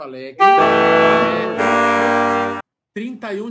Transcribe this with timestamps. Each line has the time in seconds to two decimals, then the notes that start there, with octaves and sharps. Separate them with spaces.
0.39 G4
0.58 F#2 B2 E3 A3
1.57 G2 G3 A#3